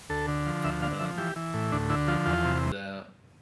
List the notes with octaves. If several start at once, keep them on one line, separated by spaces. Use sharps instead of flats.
D2 A4
D3
F3
D2 E5
D3 F5
F3 E5
E3 G4
E3
A2
D2 D4
D3 E4
F3 F4
E2 F4
C3